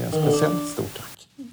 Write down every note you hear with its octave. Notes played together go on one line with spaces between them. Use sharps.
D#3
D3
D4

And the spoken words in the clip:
är speciellt stort tack.